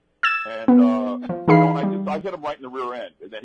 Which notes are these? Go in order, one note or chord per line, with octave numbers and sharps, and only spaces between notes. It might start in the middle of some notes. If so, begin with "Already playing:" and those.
E6 G#6 A6 E7
B3
F3
E3 D#4 G#4 F5 B5 C7
G3